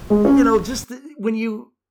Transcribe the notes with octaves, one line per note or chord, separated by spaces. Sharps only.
G#3
C#4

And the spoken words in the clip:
you know, just the- when you,